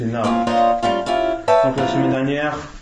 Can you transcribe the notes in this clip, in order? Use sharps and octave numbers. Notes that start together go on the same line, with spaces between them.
A#3 C4 C#4 D#4 F4
A#3 D4 F4 C5 C#5 D#5
G3 A3 C#4 F4
C#4 E4 F4 G4
B4 C#5 E5 G5 A5
A2 D3 F3 A#3 B3